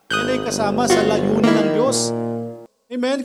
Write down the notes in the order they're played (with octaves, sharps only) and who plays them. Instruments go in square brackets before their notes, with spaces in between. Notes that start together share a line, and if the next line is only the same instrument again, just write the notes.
[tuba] G#1 [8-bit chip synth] D#6 F#6 G6
[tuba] G1
[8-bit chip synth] F4 F#4
[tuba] D#3 [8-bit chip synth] A#3 E4
[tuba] A#2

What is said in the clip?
yan ay kasama sa layunin ng Diyos. Amen?